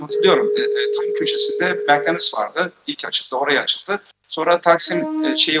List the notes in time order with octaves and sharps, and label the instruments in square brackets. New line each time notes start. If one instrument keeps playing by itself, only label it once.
[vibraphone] G#4 A#4
[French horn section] D#4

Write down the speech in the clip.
hatırlıyorum. E, tam köşesinde McDonald's vardı. İlk açıldı, oraya açıldı. Sonra Taksim e, şeyi